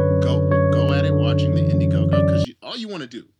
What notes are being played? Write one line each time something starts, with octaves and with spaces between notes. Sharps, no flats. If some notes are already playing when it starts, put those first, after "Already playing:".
Already playing: F#2 D3 B4 C#5
F#2
D3
F#2 C#5
D3
F#2
D3
F#2
E3
F#2
E3
F#2 D5